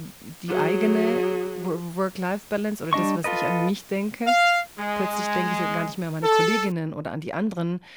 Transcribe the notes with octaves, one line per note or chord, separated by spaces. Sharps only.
F#3 G#4
G3 D4 D#5 C#6
F4 A4 B4 D#5
F5
G#3
A4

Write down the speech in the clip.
die eigene Work-Life-Balance oder das, was ich an mich denke, plötzlich denke ich gar nicht mehr an meine Kolleginnen oder an die anderen.